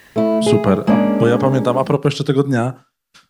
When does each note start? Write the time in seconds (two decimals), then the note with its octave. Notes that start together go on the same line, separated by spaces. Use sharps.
0.16 A3 E4
0.46 G#4
0.87 G#3 A#3 C#4 D4 D5